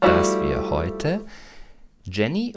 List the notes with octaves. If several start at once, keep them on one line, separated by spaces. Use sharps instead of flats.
F3 G3 A3 E4 F#4